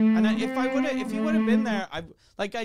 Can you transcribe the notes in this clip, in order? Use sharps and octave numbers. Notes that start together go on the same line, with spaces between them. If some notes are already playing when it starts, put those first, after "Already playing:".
Already playing: A3
C4
A3